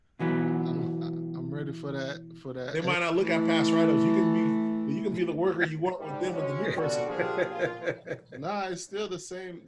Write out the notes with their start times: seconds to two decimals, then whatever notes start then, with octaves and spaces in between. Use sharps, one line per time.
0.19 B2 E3 F#3 B3
3.17 E3 A3
5.98 G#2 D3 G3
6.34 F#3 G#3 C#4
6.77 B2 D3 F3 G3 D4 F#4
7.07 A#2 F3 D4 F4 G4 G#4
7.51 A#2 F3 F4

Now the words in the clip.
I'm, I'm ready for that. For that. They might not look at past write-ups. You can be you can be the worker you want with them with the new person. Nah, it's still the same.